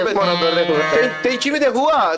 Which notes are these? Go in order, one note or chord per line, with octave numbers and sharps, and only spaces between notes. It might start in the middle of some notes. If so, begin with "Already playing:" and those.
F3
D#3